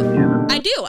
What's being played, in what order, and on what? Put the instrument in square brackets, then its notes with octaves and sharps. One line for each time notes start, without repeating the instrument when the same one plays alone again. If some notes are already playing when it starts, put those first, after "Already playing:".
Already playing: [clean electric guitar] B2 G3 A#3 D#4 G4
[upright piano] D3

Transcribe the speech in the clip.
Indiana. I do.